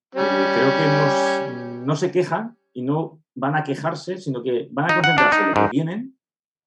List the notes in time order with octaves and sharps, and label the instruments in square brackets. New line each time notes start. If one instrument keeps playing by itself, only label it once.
[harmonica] G3 C#4
[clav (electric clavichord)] D#4
F#5
D4
D#4
G#2